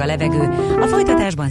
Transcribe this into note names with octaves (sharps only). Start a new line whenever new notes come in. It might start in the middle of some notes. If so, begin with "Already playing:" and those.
Already playing: E2
E3 E4
F4
C3
G4
G4
B3 A4
G4
E4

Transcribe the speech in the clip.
a levegő, a folytatásban